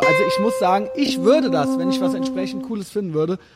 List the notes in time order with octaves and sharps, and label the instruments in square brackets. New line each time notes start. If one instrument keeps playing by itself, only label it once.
[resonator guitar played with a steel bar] C5
[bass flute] C4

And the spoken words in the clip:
Also ich muss sagen, ich würde das, wenn ich was entsprechend Cooles finden würde,